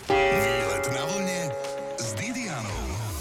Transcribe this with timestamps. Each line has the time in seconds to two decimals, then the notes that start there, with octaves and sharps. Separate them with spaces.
0.10 C#3 G4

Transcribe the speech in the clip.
Výlet na vlne s Didianou.